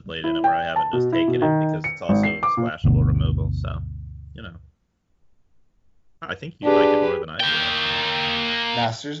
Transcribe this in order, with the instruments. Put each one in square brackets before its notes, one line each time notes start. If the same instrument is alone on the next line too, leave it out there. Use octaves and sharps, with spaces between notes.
[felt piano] E4
G5
A5
B2
E4
B2
D#3
C#7
G#1
C7
D6
A#2
[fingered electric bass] G1 D2 B2
[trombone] D4 [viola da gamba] G4 G#4 B4
[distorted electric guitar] A#3 G5